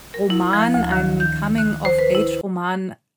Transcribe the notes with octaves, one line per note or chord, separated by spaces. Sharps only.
A#4
E4
F3
D2
D#3
G6
F#6
C5
B4
E4